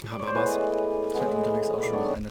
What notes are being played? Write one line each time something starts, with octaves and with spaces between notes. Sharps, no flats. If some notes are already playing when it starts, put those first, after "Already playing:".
D5
C#5
C5
A2 E3 G#3 B3 B4
A2 E3 G#3 B3
D5
D#3 G3 B3 D4 C#5